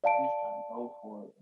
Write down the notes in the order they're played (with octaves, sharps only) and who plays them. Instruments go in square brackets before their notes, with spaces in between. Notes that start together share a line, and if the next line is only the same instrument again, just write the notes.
[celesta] D5 F5 A5 D7